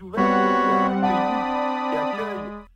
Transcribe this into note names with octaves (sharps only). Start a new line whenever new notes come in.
G3 B3 C4 F#4 C#5 F#5 B5
D4 D5 F#5 B5 D#6
G#3